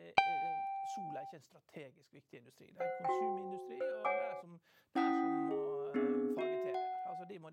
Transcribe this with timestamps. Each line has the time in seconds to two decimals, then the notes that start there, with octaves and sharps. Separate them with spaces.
0.18 G5
2.80 C5 F#5
3.04 F#4 G5
3.81 C5
4.05 C#5 F#5 G#5 D6
4.95 C#4 E4 F#5 G5 D#6 B6
5.51 G#4
5.94 B3 C4 D4 G#4
6.39 F#4 E5
6.74 F#5